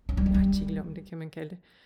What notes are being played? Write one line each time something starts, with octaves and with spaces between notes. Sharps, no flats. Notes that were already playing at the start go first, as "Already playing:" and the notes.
C#4
G3
D4
G3